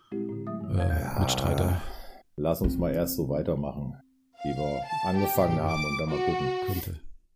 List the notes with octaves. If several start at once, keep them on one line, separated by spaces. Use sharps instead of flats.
A#2 G3 G#3 C4 E4 G4
A2 D3
F#3 A3 E5 D#6
G2 D#3
E2 C#5 F5 A5 G#6
A2 C3 C#4 F5 G6
C4 F4
F5
A5
G4
D6
F#4